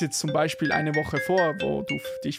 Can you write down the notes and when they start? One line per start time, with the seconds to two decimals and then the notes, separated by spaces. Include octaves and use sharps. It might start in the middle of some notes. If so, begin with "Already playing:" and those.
Already playing: G5
0.28 C5
0.65 G#6
0.71 G5 G6 A#6
0.94 A#6 C#7
1.16 C5 G#6 C7
1.38 G6 A#6
1.60 C5 E7 G7
1.89 C#7 F7
2.05 C5